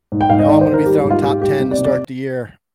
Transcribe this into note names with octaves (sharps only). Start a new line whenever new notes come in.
G#2
G5
G#2 F5
D#5
D#3 D5
C5
D#3
A#4
G3 G4
G4
G#2
F4
G#2 G4
G3 G4
C3
D5
C3
D5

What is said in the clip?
you know I'm going to be throwing top ten to start the year